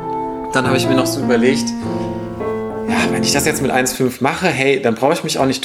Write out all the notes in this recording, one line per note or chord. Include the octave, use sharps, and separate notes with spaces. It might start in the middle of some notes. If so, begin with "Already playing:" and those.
Already playing: C3 E3 A4
A#2 F3 F4
E4
A#3
A2 F3
A3
A3
A#3
C3 F3 A3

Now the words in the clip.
Dann habe ich mir noch so überlegt, ja, wenn ich das jetzt mit 1,5 mache, hey, dann brauche ich mich auch nicht